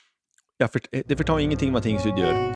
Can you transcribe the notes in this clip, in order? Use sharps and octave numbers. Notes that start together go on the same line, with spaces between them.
B1 G2 F3
A#1 C#4
G#1 B2 F#4